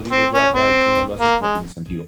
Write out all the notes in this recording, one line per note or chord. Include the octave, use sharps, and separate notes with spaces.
C4
C#4
C4
A#3
G#3